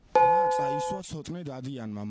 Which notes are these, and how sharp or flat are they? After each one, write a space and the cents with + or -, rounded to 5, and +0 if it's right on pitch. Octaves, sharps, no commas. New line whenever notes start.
C5 -45 A5 -45